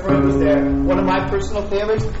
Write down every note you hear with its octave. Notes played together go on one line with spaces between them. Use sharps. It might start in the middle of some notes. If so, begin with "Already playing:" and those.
C#3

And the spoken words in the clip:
Freud was there. One of my personal favorites,